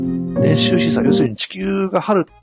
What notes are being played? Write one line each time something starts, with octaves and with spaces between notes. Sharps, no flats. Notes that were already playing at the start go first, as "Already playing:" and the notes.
Already playing: C3 F3 C4
A#2 G3 A#3 C#5
G3 A#3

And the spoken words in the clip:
年収視差、要するに地球が春